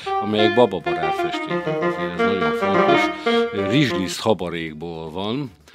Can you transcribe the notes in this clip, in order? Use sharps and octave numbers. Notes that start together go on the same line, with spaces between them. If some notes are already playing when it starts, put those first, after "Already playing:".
G4
F4
F4
G4
F4
D#4
F3
D#3
F3
F3
A#3
A#3
G3
F3
G3
F4
D#4
A#3
G3
F3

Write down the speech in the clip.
amelyek bababarát festékek, azért ez nagyon fontos. Rizsliszt habarékból van.